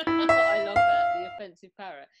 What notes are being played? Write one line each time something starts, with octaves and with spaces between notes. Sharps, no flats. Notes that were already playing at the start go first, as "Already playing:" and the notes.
E4
E5
F5